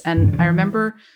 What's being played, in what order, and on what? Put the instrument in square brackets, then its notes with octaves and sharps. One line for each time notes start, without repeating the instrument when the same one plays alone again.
[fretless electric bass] G2
G#2
D3
C#3
E3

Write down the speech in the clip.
And I remember